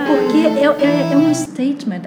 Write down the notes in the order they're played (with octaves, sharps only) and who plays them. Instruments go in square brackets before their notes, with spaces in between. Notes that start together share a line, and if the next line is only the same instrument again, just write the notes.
[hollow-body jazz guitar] G#4 C5 [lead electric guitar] A4
[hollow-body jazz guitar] D4
[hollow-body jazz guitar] E3 D#4 [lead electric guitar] E4
[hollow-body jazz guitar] C3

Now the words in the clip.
É porque é, é, é um statement.